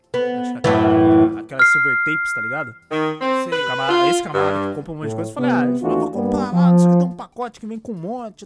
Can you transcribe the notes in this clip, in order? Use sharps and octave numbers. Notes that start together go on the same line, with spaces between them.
B3
F#2 A2 E3
F6 C7
D#3
C4
B4
F4
G2
A2
C3 B3
D#2 E3 A3 D4 F4 F#4
G2 G3 A#3 B3
F3